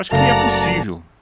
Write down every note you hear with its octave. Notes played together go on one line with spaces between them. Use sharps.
F#1 A3 D5 F5 F#5 A5 A#5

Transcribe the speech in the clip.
Acho que é possível.